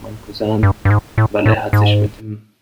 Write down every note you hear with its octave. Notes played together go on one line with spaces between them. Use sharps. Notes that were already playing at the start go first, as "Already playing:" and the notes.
G2
G2
G#2
A2
A2
G#2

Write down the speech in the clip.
mein Cousin, weil er hat sich mit dem